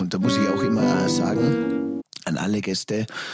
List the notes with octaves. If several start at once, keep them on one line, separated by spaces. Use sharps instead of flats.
G2 C#4
G3
G1 B3
E3
E3 A#3
C#4